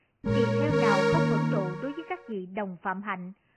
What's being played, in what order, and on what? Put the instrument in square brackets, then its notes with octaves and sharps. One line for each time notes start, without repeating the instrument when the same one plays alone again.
[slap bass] A#2 G#3 C#4 [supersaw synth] A#4 C#5
[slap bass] D#3 G#3 C#4 [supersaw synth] A#4 C#5
[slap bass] D#3 A#3 C#4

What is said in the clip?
tỳ kheo nào không phẫn nộ đối với các vị đồng phạm hạnh,